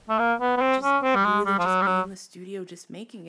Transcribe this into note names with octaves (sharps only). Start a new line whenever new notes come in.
A3
A#3
B3
B3
C4
C#4
C4
G3
G#3
G3
F3
F#3
G3
F#3